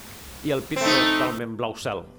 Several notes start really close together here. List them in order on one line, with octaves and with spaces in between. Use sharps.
C4 A3 D#4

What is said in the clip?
i el pit totalment blau cel,